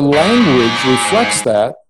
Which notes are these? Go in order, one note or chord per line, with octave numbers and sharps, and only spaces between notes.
F#2
G#2
F#2
G#2
A#2
G#2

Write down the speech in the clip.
language reflects that